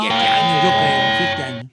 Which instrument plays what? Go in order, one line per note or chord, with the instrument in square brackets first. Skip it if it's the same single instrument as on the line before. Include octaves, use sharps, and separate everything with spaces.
[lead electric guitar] C#5 G5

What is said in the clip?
siete años, yo creo, siete años.